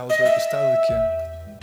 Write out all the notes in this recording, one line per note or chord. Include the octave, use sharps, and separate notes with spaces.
D#5
E5